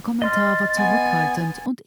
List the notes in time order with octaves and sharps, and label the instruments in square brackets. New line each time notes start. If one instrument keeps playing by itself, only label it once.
[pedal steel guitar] D#5 C6 F6 [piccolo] A6
[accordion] B3 [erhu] G#5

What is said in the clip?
Kommentar war zurückhaltend und